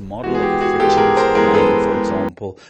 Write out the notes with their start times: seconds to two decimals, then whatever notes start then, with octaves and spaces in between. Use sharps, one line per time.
0.23 E3 G#3 B3 F#4
0.35 G#4
0.43 G4
0.61 F#4 G#4
0.79 E3 G#3 B3 G4 A4
0.97 G#4 A#4
1.17 A#4 C5
1.35 E3 G#3 B3 G#4 A#4
1.54 A4 B4
1.91 E3 G#3 B3